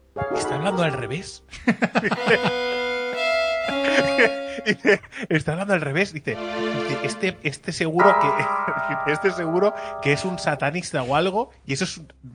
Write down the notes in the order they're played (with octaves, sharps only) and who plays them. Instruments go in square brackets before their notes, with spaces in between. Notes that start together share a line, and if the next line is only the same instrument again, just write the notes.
[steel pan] G#4 C#5 F5
D#4 F#4 G#4 A4 F5
F#4 G#4 B5
G4 A#4
G4
[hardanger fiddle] B3 F5
E5 F5
C#4 F5
[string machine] A3 F4 D5
[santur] G3 G#3 A#4 E5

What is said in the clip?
¿está hablando al revés? Dice, está hablando al revés. Dice, dice, este, este seguro que este seguro que es un satanista o algo, y eso es